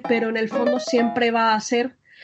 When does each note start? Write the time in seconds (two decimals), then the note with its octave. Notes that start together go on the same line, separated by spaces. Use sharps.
0.04 E3 G5
0.51 A3 C4 D#4 C#5
0.66 D5
0.76 D#5
0.87 E5
0.98 E3 F5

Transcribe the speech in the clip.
pero en el fondo siempre va a ser